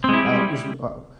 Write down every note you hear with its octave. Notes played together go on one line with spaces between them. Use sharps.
G3 G#3 C4 E4 G4